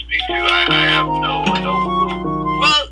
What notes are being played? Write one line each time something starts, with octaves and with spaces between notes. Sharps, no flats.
F#5
F4 G#5
C6
D#3 C6
C6
C4 A#5
G#5
F#3 A#5
C6
F4 C#6
C6
D#3 C#6
C6